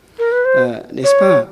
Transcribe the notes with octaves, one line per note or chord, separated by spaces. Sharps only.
A#4
B4
C5
C#5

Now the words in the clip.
euh, n'est-ce pas?